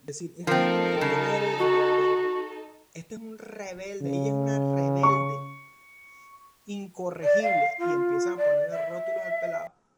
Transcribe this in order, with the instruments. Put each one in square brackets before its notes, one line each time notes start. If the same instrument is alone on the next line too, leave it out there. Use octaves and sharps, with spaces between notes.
[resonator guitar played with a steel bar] F3 C4 [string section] D#4 A4 [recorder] A#4
[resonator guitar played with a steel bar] C#3
[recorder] F#4
[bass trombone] C#3
[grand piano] C#6
[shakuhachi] D5
F5
F4
D5
E5